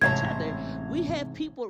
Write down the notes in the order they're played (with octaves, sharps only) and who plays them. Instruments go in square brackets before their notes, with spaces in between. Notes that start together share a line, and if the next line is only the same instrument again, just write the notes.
[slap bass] A1 [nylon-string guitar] G#2 C#5 A5 [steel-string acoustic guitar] C3 F5 A#5 [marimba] G#6